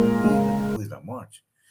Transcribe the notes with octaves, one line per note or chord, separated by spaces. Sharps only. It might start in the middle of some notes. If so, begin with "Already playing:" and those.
Already playing: A#2 G#3 A#4
C#3 G#3